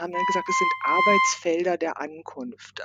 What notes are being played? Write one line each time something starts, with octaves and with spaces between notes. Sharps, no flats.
B5
C6
C6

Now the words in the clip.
haben dann gesagt, es sind Arbeitsfelder der Ankunft.